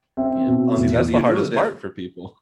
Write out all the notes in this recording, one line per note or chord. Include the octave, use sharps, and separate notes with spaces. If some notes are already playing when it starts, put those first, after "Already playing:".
C4 E5
B2
E2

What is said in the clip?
Yeah. See, Until that's the hardest part for people.